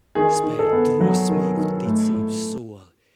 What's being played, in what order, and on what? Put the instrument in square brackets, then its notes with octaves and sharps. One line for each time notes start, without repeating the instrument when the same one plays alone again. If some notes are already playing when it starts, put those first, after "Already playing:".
[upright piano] D#3 G#4
D#3
A4
B3
F#3
D#3
D#3
A2
A2